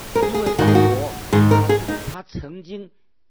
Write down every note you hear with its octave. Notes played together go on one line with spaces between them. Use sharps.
A#4
G#4
G#4
G#4
G#2 D#3 F#4
G#4
F#4
G#2 D#3 G#4
A#4
G#4
D#4